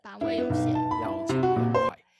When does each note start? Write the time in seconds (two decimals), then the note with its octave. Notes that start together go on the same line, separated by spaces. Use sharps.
0.21 E4
0.38 B3
0.50 B1
0.75 A5
0.91 B5
1.06 E4
1.29 C3
1.43 F#4
1.56 A#2
1.74 C5